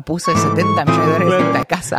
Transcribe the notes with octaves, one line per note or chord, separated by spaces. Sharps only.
C#6
G#2 E3 A3 D6
C#6
A2 E3 A3 C4 F4 D#6
D6
C#6
D6
A#2 G3 A#3 C#4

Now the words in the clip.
Puse 70 millones de dólares Claro. en esta casa.